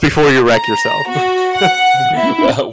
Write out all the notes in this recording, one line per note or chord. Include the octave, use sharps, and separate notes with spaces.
A#5
F#4
F#5
E4